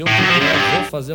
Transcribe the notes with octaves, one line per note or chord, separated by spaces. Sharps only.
A2
F#2
F3
F#2
G2